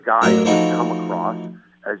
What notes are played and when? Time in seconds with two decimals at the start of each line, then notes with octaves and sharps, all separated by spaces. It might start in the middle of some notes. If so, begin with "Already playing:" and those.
0.22 A1 F#2 A#3 A#4 E5 C6
0.45 E3 F3 A3 D#4 F4 F#4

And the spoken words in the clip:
guy who has come across as